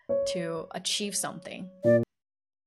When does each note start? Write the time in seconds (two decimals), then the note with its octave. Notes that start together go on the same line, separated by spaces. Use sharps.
0.09 C#5
1.84 A#2 D5